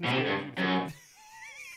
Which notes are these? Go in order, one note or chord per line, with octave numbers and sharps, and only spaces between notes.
B2
C3
G2
F#2